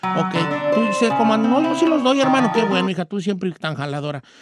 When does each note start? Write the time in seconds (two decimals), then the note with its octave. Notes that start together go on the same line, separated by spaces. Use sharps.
0.03 F#3
0.35 D3
0.51 D4
0.72 C5
1.10 C#3
1.44 C4
1.64 E4
1.86 C#5
2.23 D#3
2.38 F3
2.55 A#4
2.71 C4